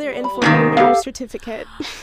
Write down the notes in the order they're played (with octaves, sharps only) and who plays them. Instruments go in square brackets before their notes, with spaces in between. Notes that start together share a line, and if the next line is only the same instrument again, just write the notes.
[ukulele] B5
[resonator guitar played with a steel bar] G#2 C3 D#3 [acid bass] A#3 [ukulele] C#4
[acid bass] B3 [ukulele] G4 A4 F5